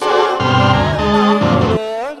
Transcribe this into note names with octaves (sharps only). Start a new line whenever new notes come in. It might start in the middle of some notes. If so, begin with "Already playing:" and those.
F#4 G#4 A4 C5 D5
G2 B2 C4 G5 C6 F6
D2 G#5 A#5
G#3 D#5 A5
F#2 A#2 D3 F3 C4
E2 F#3 A3 C4